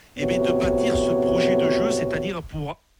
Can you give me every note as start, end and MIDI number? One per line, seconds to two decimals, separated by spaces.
0.18 2.31 41
0.18 2.31 45
0.18 2.31 48
0.18 2.31 59
0.18 2.31 66
0.18 2.31 73